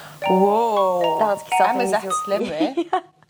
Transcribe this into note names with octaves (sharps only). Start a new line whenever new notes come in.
D5 G5 A#5
C#6
D#5 A#5
F#5 A#5 D#7
E7
D#6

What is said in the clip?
Wow. Dat had ik zelf is niet echt zo- slim, hè?